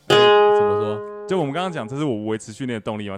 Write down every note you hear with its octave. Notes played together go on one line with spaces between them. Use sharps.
G#3 G#4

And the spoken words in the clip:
哎，怎么说？就我们刚刚讲，这是我维持训练的动力嘛。